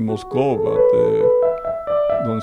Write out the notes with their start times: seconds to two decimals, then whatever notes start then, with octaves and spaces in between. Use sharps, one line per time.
0.09 F#4
0.32 G#4
0.54 A4
0.66 C#5
0.76 B4
0.99 A4
1.21 B4
1.42 E5
1.65 E5
1.87 D5
2.10 E5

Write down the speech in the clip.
Moskva, att eh, de